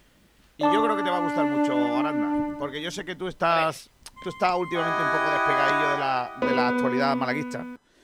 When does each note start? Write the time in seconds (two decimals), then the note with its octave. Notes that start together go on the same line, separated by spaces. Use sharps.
0.61 D4 D5 A5 D6
4.16 C6
4.74 E4 G4 D#5 F#5 G#5
6.42 B3